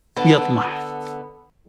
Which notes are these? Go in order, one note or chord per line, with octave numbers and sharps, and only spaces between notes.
D3 B3 A4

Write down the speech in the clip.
يطمح.